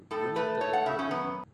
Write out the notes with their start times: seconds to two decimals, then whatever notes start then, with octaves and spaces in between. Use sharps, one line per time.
0.11 A2 A4
0.36 A3 B4
0.61 A3 C#5
0.73 F#5
0.86 C#3 E5
0.99 C#4
1.11 F#2 B3